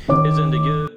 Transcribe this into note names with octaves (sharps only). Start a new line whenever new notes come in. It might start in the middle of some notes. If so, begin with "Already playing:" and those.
D#3 C#5 D6